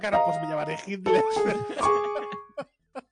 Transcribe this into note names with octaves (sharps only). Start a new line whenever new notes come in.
D#5 F5 A#5
A4
G#4
G#4 C#6 D6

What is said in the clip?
cara, pues me llamaré Hitler.